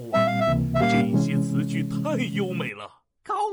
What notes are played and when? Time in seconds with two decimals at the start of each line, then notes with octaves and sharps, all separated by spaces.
0.14 A#2 G3 C4 E5
0.27 F5
0.40 E5
0.47 C#2 C3 E3 A#3
0.75 E5
0.81 A#2 G3 A#3 C#4 G4 F5
1.13 C3 E3 G#3 C#4